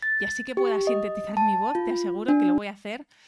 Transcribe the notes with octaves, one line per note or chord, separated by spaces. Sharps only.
A6
G4
D#5
A5
F4
D4